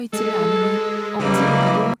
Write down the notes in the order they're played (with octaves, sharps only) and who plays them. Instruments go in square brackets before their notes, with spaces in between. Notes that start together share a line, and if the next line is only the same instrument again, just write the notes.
[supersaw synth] G#3 [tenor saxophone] A4
[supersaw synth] C#3 D#5 D6 [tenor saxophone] E3 [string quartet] F#3 A#3 E4 [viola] G3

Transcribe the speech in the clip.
있지를 않으니 억지로라도